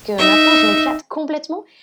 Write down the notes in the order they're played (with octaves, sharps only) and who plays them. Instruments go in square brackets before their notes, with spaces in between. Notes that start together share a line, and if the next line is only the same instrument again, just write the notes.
[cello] D#4 [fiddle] E5